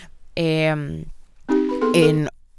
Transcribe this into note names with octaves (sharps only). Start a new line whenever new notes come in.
C4 D#4 G4
B4 B5
B3 G#4 A4 C6
A4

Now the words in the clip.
em, en